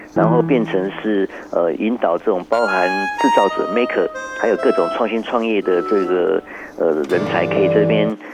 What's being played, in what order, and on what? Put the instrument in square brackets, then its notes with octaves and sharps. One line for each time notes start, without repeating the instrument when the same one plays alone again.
[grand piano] E3
[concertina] F6
G#5
A#5
D#5
C5
E5
[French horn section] D4 B4 [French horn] F#4 [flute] E6
[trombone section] G2 D3 [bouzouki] A#2 D4 [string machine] E3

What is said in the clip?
然后变成是呃引导这种包含制造者 maker。还有各种创新创业的这个呃人才，可以这边